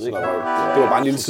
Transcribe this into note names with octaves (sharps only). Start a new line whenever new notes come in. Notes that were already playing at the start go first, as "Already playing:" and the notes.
F#5
B3 E4 G4 C#5 E5
B4 D5
B4 D5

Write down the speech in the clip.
Sådan ikke? noget. Ja, Det var bare en ja, lille fuldstændig.